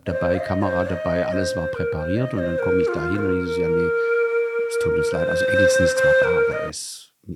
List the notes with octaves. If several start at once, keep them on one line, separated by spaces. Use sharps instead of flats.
D#5
C5
F5
D#5
C5
D#5
C5
A#4
C5
D#5
C5
A#4
F4
C5
A#4
A#4
C5
C5
A#4
D#5